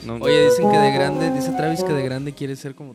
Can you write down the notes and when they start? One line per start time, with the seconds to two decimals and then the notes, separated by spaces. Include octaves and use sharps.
0.24 B4
0.61 G#3
0.94 F#3
1.13 C4
1.53 F#5
1.77 F#3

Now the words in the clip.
No- Oye, dicen no- que de grande, dice Travis que de grande quiere ser como